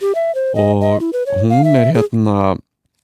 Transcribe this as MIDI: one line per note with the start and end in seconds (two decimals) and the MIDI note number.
0.01 0.15 67
0.15 0.34 76
0.35 0.53 72
0.55 0.72 75
0.81 0.97 75
1.00 1.10 64
1.13 1.26 71
1.26 1.43 73
1.50 1.62 77
1.64 1.90 76
1.94 2.04 68